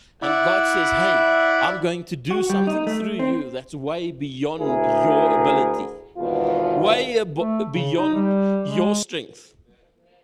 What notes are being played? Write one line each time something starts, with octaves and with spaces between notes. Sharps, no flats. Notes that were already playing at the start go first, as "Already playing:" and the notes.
E4 D5 E5 F#5 B5
F#4
G3
D#4
A3
C4
D2 E4 G#4 A#4
G#1 E2 B2 F4
A3
C#3
D#4
G3
G#3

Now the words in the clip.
and God says, Hey, I'm going to do something through you that's way beyond your ability, way ab- beyond your strength.